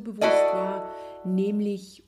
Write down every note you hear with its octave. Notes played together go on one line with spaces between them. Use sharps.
E4 F#4 A4 D5 D#5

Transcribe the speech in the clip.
bewusst war, nämlich